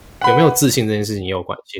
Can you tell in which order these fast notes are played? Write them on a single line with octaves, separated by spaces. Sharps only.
F#5 B5 B4